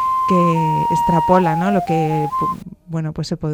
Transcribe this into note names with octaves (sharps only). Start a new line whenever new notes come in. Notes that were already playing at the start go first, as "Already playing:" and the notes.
Already playing: C6
A#5
G#5
F5
G5
G#5
C6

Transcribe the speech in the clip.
que extrapola ¿no? lo que bueno pues se,